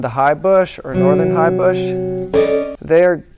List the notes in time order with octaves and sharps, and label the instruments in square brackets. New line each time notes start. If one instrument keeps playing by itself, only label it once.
[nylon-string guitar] C3 F#3
[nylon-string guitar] C#4 D5 D#5 [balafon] A4